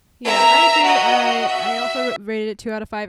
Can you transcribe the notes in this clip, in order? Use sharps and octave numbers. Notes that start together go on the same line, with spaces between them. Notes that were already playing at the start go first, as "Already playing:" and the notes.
E5 A#5
F#4 D#5
E5